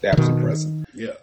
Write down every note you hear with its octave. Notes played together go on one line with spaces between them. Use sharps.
D3
B2 D#3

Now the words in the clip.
That was impressive. Yeah.